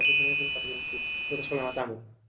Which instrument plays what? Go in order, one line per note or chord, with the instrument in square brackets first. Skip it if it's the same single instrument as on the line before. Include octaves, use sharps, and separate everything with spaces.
[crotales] D#7 E7 F#7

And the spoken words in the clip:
αυτό σημαίνει ότι είμαι καπιταλιστής. Εγώ τα σχολάματά μου.